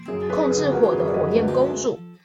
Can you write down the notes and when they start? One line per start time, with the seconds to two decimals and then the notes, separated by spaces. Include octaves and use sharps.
0.08 F#2 G#4
0.29 F#2 G#4 B4
0.50 D3 G#4 B4
0.62 G#4
0.72 F3 F#4 A#4
0.93 F#2 G#4 B4
1.06 D5
1.14 F#2 B4 D#5
1.35 D2
1.56 G#3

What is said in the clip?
控制火的火焰公主，